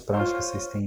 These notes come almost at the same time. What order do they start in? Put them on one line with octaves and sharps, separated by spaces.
C5 C#5 F4